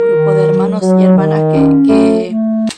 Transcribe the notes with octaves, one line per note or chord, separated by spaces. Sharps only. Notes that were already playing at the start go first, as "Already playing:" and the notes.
Already playing: A#4
D#3
F#3
F#3
D#3
C#4
A3
A3